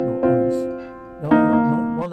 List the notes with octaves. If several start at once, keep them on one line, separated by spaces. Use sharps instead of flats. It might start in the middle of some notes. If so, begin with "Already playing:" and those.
Already playing: C4 F4
C4 F4
A#3 D#4
A#3